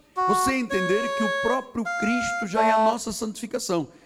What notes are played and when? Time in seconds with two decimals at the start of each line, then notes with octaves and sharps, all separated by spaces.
0.17 F#4
0.70 C#5
1.86 F5
2.56 A3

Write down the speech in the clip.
você entender que o próprio Cristo já é a nossa santificação.